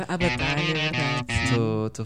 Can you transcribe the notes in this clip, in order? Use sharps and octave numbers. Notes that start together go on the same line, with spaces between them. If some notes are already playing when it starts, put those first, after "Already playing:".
B2
D#3
F3
D#3
B2
A#2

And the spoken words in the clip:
Há Batalha, é verdade. Estou